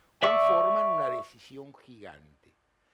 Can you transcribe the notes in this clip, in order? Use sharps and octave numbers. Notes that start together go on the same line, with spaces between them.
D5 E5 C#6 D6 E6